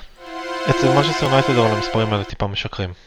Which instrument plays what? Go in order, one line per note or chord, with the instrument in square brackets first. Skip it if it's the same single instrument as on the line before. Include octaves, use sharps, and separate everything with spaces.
[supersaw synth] E4 F4 C5 F#5 C6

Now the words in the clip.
אצל מנצ'סטר יונייטד אבל המספרים האלה טיפה משקרים.